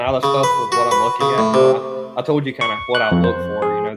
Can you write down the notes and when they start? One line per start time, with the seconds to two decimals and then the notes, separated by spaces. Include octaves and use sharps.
0.23 C#3
0.43 B4
0.72 F#4
0.91 B4
1.21 C#3
1.38 A2
1.54 C3
2.61 C#6
2.95 F#6
3.12 F2
3.24 C5
3.62 G#4